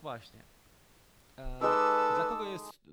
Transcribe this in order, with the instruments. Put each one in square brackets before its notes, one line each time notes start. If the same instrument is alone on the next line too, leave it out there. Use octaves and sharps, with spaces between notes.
[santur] G#3 D#4 D6 [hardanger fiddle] A4 [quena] B4 [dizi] E6